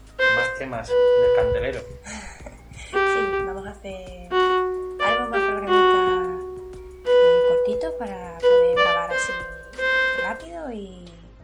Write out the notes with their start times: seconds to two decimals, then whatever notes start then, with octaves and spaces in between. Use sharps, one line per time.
0.19 C5
0.88 B4
2.93 G4
4.32 F#4
5.00 D5
5.34 G4
5.68 F#4
7.06 B4
8.42 B4
8.77 D5
9.11 C5
9.79 C5